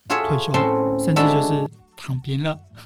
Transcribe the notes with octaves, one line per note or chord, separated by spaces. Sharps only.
F4 F#4 G#4 A4 C#5 E5
A2 C4 C#4 A4 A5 C6
G#3 D4 F#4 A4 E5 B5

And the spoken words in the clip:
退休了，甚至就是躺平了。